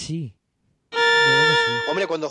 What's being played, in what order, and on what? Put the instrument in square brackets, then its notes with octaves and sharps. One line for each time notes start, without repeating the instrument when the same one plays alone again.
[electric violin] A#4 A6